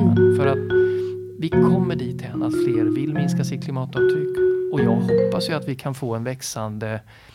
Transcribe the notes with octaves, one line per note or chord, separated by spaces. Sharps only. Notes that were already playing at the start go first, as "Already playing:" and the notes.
Already playing: G#2 F3 A#3
F#4
G#4
F#4
F2 C3 F3 A#3 F#4
D#4
F4
D#4
C3 F3 G#3
F#4
F#4
A#2 F#3 A#3 G#4
A#4
C5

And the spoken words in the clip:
Mm. För att vi kommer dit hän att fler vill minska sitt klimatavtryck. Och jag hoppas ju att vi kan få en växande